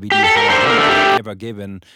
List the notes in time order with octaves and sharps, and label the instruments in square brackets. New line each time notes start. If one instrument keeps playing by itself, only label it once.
[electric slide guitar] G4
A4
A#4
D3 C5
A#4
A3
G4